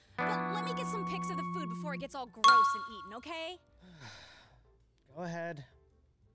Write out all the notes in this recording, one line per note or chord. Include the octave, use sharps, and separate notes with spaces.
F3 B3 D4 E4 C#6
C#6 F6